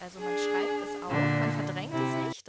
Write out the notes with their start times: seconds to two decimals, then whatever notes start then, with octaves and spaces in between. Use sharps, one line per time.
0.19 D4 G#4
1.09 A#2 D3
1.91 C3 E4